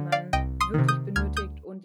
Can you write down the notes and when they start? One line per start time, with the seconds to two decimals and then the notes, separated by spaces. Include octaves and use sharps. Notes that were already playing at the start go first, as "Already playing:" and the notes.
Already playing: D3
0.12 D5 F5
0.33 C2 D#5 G5
0.60 C6 D#6
0.74 C3 D#3
0.88 D#6 G6
1.16 D2 F6 G#6
1.37 D#6 G6